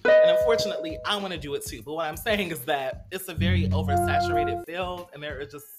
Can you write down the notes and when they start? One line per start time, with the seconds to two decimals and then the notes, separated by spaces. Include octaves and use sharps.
0.05 B4 D#5
3.37 F1 F#2
3.90 F4 F5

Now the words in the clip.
And unfortunately, I want to do it too. But what I'm saying is that it's a very oversaturated field, and there are just